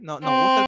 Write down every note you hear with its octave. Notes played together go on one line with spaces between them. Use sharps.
C4